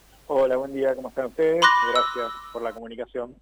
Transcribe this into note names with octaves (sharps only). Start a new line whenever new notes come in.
B5 C6 D6 F#6 A#6
E6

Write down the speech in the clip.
Hola, buen día, ¿cómo están ustedes? Gracias por la comunicación.